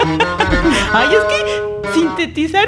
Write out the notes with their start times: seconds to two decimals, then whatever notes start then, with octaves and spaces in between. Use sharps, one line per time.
0.02 D#3
0.20 F3
0.38 F#3
0.50 F3
0.62 F#3
0.74 G3
0.87 G#3
0.98 G#3
1.11 G#3
1.83 G3
2.02 F#3